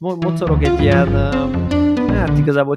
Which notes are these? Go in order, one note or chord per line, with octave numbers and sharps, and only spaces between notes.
E3
D2
F4
G2
F3
G1
C4
F2
D4
B3
A#1
D3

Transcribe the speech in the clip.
mocorog egy ilyen, hát igazából